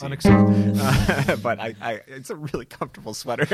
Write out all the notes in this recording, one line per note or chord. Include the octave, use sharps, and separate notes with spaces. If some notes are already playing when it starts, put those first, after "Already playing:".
G#2 G3